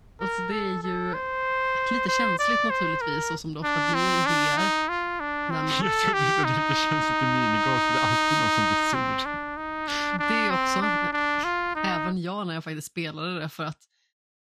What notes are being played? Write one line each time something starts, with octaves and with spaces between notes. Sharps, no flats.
A#4
A4
A4
C5
C5
D5
C5
A#4
D4
C4
D4
D#4
F4
D4
C4
A4
G4
D#4
C4
D4
D#4
D4
D4
C4
D4
D4
F4
D#4